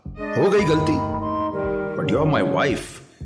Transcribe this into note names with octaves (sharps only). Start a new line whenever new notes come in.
G#3 D4 D#5
G1 D#2 A2 D#3 B5
D#4 C6
D#3 G3 G4 A#4
F#2 D3 C#4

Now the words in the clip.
हो गई गलती। But you are my wife